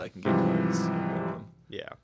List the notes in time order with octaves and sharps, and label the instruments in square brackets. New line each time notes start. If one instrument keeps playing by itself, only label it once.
[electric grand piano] G#2 C3 E3 F3 G3